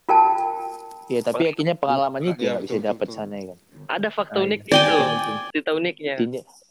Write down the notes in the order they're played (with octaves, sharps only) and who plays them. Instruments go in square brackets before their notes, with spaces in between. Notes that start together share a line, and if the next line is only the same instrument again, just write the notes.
[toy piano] F4 A#4 G5 A5
[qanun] D5 G5 G#5